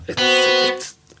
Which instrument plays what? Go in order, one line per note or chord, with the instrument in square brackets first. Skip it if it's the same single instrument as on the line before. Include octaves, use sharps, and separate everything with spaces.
[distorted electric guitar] B3 [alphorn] C4 [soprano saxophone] F#4